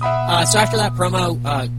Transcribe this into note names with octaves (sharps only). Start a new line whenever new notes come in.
E5 F#5 B5 D#6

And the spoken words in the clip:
Uh, so after that promo, uh,